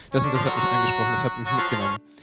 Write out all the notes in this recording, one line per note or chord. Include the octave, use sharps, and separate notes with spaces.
C#4
D3 D4
F3 F4
F#3 F#4
F#3 F#4
F#3 F#4
F3 F4
F3 F4
C#4